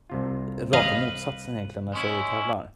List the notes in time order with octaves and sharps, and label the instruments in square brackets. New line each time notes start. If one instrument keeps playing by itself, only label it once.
[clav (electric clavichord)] C2 C3 F4
[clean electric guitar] B4 [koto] D#5 F5
[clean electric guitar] G#3 C#4 E4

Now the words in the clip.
raka motsatsen egentligen när tjejer tävlar.